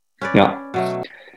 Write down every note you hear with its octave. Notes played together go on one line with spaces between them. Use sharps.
C#4 B4 D5
B2 F#3 A3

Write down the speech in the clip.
Ja.